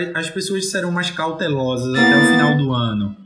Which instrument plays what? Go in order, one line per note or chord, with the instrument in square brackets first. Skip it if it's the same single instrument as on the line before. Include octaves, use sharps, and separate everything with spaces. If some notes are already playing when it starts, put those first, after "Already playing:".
[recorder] A#3 [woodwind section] B3 [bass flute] E4 [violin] A6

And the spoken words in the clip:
as pessoas serão mais cautelosas até o final do ano.